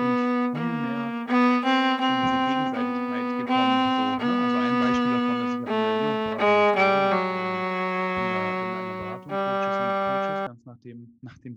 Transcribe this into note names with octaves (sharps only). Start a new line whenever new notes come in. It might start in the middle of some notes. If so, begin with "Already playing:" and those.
Already playing: B3
A#3
B3
C4
C4
B3
C4
B3
A3
G#3
G3
F#3
G3